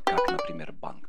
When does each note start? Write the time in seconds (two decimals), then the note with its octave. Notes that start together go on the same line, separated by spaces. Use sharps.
0.07 G4
0.18 B4
0.28 F#4
0.39 D5